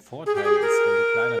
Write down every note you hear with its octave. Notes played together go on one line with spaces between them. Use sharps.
G#4
G4
G#4
A#4